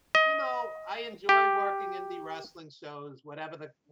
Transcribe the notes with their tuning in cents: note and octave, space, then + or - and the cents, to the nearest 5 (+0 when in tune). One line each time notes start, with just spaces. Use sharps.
D#5 +20
G4 +0